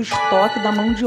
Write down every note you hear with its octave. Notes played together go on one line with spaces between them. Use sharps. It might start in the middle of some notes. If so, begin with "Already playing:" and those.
A4 D5 G#5 B5 D6 F#6 B6